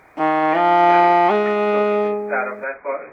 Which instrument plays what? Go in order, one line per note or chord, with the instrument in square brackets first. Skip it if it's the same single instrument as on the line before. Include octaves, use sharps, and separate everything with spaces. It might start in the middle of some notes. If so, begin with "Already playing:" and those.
[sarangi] D#3
F3
G#3